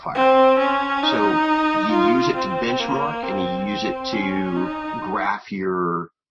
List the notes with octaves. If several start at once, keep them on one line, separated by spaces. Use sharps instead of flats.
C4
C#4
D#4
F4
C4
A#3
C4
C4
C#4
D#4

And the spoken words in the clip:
fire. So you use it to benchmark and you use it to graph your,